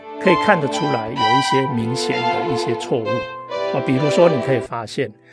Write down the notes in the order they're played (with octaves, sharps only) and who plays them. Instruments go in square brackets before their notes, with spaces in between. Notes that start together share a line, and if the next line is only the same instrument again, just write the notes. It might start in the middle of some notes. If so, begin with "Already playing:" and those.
Already playing: [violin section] A3 D4 A4
A5 C6
G5 B5
G5 B5
B3 F4 A4
F5 A5
C5
C4 E4 G4 B4 D5
B4 D5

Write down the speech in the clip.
可以看得出来有一些明显的一些错误哦，比如说你可以发现，